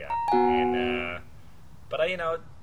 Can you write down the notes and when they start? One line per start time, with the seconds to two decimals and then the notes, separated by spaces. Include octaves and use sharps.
0.10 A#5
0.28 G#5
0.32 B3 F#4 F#5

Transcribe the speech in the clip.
Yeah, and uh, but I, you know,